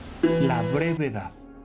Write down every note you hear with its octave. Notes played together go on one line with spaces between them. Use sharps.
E3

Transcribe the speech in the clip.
la brevedad,